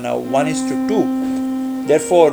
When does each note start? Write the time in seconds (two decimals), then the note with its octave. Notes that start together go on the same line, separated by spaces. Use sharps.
0.23 C4
1.86 A#4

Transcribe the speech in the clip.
now 1 is to 2 Therefore,